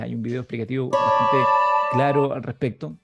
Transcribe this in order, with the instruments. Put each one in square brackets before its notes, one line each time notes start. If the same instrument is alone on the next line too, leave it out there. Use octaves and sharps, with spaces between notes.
[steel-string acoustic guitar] C#5 [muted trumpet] D5 [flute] A5 [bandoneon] B5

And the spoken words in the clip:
Hay un video explicativo bastante claro al respecto.